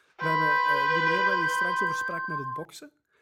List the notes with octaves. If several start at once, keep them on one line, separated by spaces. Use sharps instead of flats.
B4 C6 G6